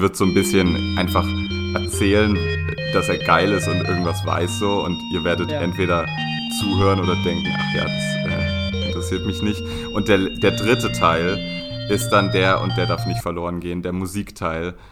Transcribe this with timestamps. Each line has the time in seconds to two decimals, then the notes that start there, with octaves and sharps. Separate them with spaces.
0.23 G3 F4
0.66 F2 D#4
1.07 G3 D#4
1.50 F2 F4
1.93 F2 G4
2.14 G#4
2.35 D#3 G#4
2.78 D#3 C5
3.12 A#4
3.21 D#3 C5
3.62 G2 D#5
3.85 F5
4.05 G2 G#5
4.27 A#5
4.41 A#5
4.49 A#3
4.90 A#3
5.33 G2
5.75 D#3
6.07 G#5
6.18 A#3 G5
6.51 G5
6.61 G2 G#5
7.03 G3 A#5
7.45 D3 G#5
7.87 G3 D#5
8.30 F2 D5
8.72 F2 A#4
8.82 C5
8.89 A#4
9.16 A#3
9.57 A#3
10.00 A#3
10.42 A#2 D5
10.86 F3
11.28 C4
11.71 A#2
12.01 D5
12.12 A#2 D#5
12.42 G#5
12.56 A#2
12.70 G5
12.98 A#2 F5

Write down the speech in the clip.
wird so ein bisschen einfach erzählen, dass er geil ist und irgendwas weiß so. Und ihr werdet ja. entweder zuhören oder denken, ach ja, das äh, interessiert mich nicht. Und der, der dritte Teil ist dann der, und der darf nicht verloren gehen, der Musikteil,